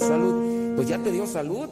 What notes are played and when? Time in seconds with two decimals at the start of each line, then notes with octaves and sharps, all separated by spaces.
0.01 A#3